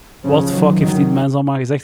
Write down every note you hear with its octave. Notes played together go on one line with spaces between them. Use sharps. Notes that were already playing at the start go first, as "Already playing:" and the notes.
C#3 F3
D#3 F#3
D#3 F#3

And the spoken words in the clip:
What the fuck heeft die mens allemaal gezegd?